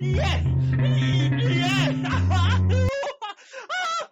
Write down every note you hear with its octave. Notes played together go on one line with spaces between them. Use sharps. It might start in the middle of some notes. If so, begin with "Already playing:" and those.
Already playing: C#3 A#3
E2
C3
C4
C3 B3
C4
C3
D4
C#4
D3 C4
D3
F#2
F#2